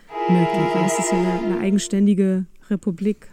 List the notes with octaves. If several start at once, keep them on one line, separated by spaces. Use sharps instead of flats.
E4 F4 G#4 A#4 E5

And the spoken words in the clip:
möglich äh, ist. Weil es ist ja eine, eine eigenständige Republik.